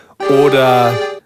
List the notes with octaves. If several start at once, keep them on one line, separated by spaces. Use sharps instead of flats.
G4 G#4 D5 G5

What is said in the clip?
oder